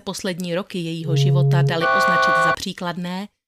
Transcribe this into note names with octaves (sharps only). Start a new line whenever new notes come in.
C#3
C5 E5 G5 C#6 D6 F#6